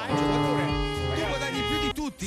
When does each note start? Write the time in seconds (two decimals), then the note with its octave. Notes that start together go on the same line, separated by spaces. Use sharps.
0.08 D3 G#4
0.67 G#4
0.96 C3
1.25 A#4
1.54 A#2 G#4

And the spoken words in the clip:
Ah, ecco, guarda- pure. Tu Ragazzi, guadagni più di tutti.